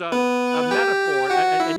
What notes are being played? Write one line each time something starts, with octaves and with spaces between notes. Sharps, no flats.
B3 B4
G4 G5
F#4 F#5
E4 E5